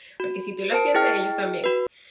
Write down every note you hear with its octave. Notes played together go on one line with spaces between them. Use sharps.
F#4
A#4 C5 A5 D7
E4 G#4 D#5 G5 F6 A6
F#4 B4